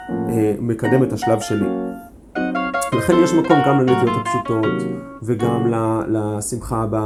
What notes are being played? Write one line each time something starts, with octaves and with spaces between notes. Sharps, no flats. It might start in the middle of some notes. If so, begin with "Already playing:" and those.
Already playing: F#5 A#5
A2 F3 A#3 C#4
D#3 A#3 C#4 F#5 A#5
F#5 A#5
F5 A5
F#3 A#3 C#4 F#4
F#3 C4 D#4 F#4 D#5 F#5
C#5 F5
C#5 F5
C5 D#5
F#3 C4 D#4 F#4 A4 C5
C5
F#4 A#4
A2 F#3 A#3 F#4 A#4
F4 A4
F4
C#4
C3 D#3 F#3 A#3 C#4
C#3 F#3 A3 F#4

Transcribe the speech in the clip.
אה, מקדם את השלב שלי. לכן יש מקום גם לנטיות הפשוטות, וגם לשמחה